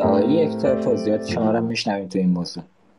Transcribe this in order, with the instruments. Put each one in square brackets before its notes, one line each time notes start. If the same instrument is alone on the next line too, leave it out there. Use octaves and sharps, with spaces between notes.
[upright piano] A2 A3 C4 G4 A#4
A3 C4 G4 D5
A2 F3 A#3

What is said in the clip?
آقای یک توضیحات شما را میشنویم تو این موضوع.